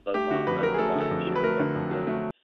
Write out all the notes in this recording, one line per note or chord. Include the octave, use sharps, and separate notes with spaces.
A3 G4
D3 F#4
F2 B4
F#3 A#4
G#4
A3 A4
D3
A4
F2
F#3
B4
A3 A#4
D3
F2
F#3
A3